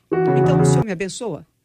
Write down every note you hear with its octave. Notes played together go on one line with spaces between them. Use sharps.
E3 F#4
C#3
E2
C#3